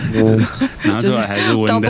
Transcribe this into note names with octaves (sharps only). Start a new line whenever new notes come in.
A2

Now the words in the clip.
是 拿出来还是到温的。